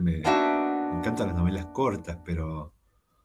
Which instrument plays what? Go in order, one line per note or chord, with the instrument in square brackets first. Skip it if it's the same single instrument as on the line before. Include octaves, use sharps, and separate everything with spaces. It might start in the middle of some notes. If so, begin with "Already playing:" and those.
[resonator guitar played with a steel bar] A#3 B3 D4 D#4 F#4 E5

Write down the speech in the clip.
me, encantan las novelas cortas, pero